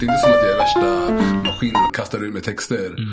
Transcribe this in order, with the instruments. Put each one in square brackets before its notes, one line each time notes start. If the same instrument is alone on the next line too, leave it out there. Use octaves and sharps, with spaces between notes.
[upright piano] F5
D5
G#5
F4
A3
G2
F7
A#5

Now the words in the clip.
Det är inte som att jag är värsta maskinen och kastar ut med texter.